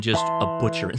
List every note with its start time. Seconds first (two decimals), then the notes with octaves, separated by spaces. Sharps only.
0.14 E3 E5 A5 C6